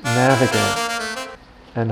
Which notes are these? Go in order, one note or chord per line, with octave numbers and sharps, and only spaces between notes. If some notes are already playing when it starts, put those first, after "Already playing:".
D4 F4
C4 E4
A#3 D4
A#3
A#3
A3
C4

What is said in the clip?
navigate and